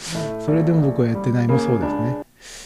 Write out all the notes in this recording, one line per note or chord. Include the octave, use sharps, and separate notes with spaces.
A2 A3
A#1
A#1
G3
C#3 A#3
C#2 D4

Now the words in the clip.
それでも僕はやってないもそうですね。